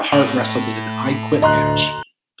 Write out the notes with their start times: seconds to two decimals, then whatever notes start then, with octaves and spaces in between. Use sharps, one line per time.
0.13 A2
1.42 D2 D#5 A#5 C6 F#6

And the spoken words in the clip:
Hart wrestled in an I Quit match.